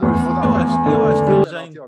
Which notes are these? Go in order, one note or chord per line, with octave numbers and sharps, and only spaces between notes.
E2
E2
D3
G3